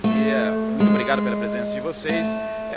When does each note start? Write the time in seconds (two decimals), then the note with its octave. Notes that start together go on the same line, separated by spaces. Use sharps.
0.04 A3
0.80 G#3
2.09 A3